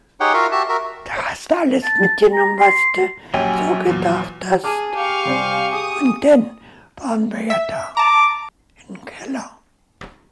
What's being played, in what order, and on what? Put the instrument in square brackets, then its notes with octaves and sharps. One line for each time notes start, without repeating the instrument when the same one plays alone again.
[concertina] D#4 G4 G#4 C#5 F#5 G5
F4 F#4 A#4 E5 F5
F#4 G4 E5 A5
F#4 A#4 E5
[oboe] A5
A#5
C6
[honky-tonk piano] A#1 C#4 G4 [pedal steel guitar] F#3 G#5
[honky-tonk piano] E2 A#2
[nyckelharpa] G#4 [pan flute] G#5 [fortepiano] A5 D6 F6
[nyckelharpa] G4 C#6 [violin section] F5
[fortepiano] C3 G3 C4
[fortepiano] G#4 [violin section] D#6
[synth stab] E5
[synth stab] A5 A#5 [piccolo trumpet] D6